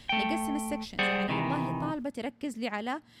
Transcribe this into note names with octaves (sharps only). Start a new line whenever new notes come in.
A3 G5
G3 G#4 C5 D5 F#5
C3 D#3 E3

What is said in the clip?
نقسم ال sections يعني والله طالبة تركز لي على